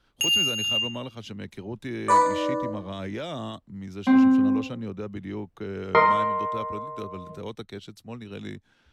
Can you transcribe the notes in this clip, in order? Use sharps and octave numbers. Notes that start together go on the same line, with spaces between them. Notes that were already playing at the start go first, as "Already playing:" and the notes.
F7
D#4 B4 D5
C4
A#4 D#5 C6